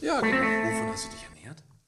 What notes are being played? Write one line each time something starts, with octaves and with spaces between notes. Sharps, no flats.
A3
C4
A3